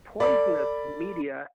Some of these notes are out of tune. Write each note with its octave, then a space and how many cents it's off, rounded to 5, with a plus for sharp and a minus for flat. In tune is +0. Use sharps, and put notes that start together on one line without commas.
A4 +40 D5 +0 B5 +0